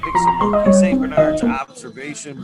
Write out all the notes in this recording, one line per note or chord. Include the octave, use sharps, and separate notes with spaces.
C6
F3 A#5
A#5
G#3 C6
D#5
G3 C#5
C4
D#3 D#5
A#3